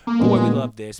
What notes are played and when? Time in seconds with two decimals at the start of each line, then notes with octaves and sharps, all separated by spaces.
0.07 A#3
0.19 A#2 G3 G#3 B3 D#4 A#4